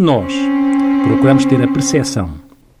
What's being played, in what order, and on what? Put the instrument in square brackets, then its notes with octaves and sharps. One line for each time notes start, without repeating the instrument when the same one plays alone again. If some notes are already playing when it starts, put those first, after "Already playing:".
[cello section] C4 C#4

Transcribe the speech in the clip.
nós procuramos ter a percepção